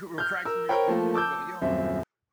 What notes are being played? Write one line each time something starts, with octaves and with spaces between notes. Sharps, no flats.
F6 G6
A#4 E6
A#4 C5 C#5 G5 B5
F3 A3 A#3
A5 D6 E6 G6
D#1 F#2 C4 E5